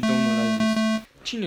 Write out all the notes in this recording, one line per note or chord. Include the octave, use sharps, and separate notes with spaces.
A3
A3
A3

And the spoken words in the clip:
Domnul a zis, Cine